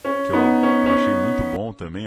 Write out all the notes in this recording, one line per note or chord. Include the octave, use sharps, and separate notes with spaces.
C#4
B3 D#4
C#4
C#4